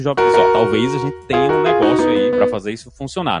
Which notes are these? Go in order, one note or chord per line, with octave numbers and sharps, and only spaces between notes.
F#4 A#4
F#4 A#4
F4 G#4
F#4 A#4
F4 G#4
D#4 F#4
B3 D#4
B3
B3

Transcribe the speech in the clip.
O Jobs disse: Ó, talvez a gente tenha um negócio aí para fazer isso funcionar,